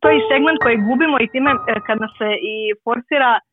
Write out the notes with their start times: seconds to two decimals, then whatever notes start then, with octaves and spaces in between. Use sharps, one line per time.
0.04 A4
0.61 A#6
1.46 D#6